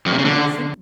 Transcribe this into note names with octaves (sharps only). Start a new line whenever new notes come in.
F2
C3
C#3
D3